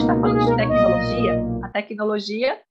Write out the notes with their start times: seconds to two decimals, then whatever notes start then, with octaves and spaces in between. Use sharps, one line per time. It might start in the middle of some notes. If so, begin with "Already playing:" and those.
Already playing: C#2 B2 A#3 D#4
0.23 G#4
0.35 G#4
0.46 A#4
0.58 C#5
0.69 B1 A#2 A#3 D#5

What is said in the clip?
está falando de tecnologia, a tecnologia